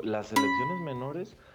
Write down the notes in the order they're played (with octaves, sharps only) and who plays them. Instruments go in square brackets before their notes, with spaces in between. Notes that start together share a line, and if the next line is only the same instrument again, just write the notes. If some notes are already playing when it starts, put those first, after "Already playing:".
[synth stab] C#4 [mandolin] B5